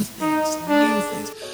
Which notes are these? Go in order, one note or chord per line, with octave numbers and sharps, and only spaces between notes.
D#4
D4